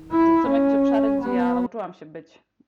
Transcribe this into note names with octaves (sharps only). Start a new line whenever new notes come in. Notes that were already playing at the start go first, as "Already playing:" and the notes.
E4
C#4
B3